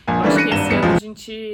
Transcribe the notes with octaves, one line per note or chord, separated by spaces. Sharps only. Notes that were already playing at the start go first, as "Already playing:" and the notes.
A#1 A#3 G#5
D3 E3 G3 A#3 C#4 D4
F#6 A#6 C#7 D#7
G#1 G2 E7 G7
E2 E3 G3 C#7
E1 A1 F3 G#3